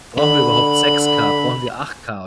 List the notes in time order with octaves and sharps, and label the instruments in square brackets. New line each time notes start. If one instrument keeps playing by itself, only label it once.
[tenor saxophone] D3 [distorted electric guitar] B5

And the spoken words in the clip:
Brauchen wir überhaupt 6K? Brauchen wir 8K?